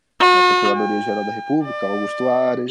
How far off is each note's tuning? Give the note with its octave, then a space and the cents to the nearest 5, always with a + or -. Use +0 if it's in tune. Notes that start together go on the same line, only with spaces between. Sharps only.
F#4 -40
G5 +40
D5 +25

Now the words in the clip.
na Procuradoria-Geral da República, Augusto Aras.